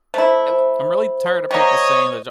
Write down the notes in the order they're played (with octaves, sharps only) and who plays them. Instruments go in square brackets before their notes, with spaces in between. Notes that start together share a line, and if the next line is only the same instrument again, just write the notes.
[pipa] A3 E4 [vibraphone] C5
[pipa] G3 A#3 [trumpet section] C#5 D#5